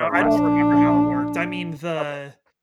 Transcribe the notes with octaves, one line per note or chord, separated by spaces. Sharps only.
A#1 D4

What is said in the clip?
I don't remember how it worked. I mean the